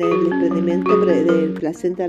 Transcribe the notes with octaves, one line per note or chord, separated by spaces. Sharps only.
G#4
F#3 F#4
C#4
F#3
C#4
F#4
F#3 G#4
C#4
F#3 A#4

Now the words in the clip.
el desprendimiento de placenta